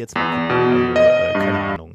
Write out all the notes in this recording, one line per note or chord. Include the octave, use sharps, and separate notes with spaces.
E2
B2
D#5
G2